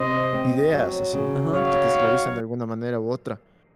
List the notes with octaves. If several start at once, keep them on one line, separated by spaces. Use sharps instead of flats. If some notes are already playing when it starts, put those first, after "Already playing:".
Already playing: C3 C5 D#5
C4
F#3
C#3
F#3 C#5 F5
D#4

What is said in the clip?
Ideas así Ajá. que te esclavizan de alguna manera u otra.